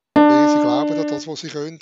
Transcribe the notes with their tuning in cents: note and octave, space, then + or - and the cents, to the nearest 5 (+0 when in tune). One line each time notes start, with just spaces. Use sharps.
D4 +20